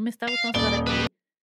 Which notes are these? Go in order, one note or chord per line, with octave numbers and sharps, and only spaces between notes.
F5
D#1 D5 G7
G4 B4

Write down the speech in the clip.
me está gustando estar aquí,